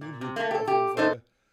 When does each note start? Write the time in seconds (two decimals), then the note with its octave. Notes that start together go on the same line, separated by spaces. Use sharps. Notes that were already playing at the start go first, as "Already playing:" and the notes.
0.01 A#2
0.21 C3
0.36 A3 A#3
0.51 G4 A4
0.67 G4
0.97 E2 D#4 A4 C5